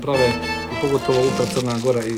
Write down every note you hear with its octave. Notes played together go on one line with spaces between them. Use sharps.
E2 E3 A#3 A4 A5
A4 A5
E4 E5
F4 F5
G2 F3 A#3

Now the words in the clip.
prave i pogotovo Ultra Crna Gora,